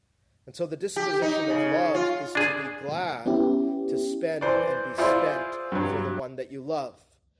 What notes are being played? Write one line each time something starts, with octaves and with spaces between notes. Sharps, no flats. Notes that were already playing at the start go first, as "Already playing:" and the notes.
G4
D#4
C#3
F4
D4 G#4
B3 C#4 E4 G4
E3 C5 D5
E4 F4 G#4 C5 D5
G2 F#3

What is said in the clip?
And so the disposition of love is to be glad to spend and be spent for the one that you love,